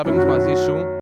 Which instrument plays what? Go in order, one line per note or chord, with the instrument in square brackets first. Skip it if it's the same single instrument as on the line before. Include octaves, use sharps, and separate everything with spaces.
[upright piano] F#2 D#3 F#3 A3 [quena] E4
[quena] F#4
E4
F#4